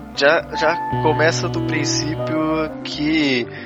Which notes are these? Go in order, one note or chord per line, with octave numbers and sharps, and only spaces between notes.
A5
B2
E4
D#5